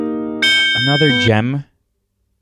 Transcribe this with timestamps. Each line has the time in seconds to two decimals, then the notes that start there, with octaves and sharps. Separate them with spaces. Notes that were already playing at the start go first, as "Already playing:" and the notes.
Already playing: A#3 D#4 G4
0.42 G6 C#7 G7
1.09 B3